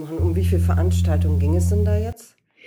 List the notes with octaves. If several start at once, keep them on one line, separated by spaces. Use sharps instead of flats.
F2